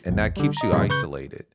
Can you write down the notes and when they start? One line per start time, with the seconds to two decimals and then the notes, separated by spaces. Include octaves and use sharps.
0.09 A1 E2
0.37 D3 G3
0.57 D#5 A#5
0.72 F#2 A2 C3 E3 F#3 G#3
0.89 C#3 B4 C#6 G6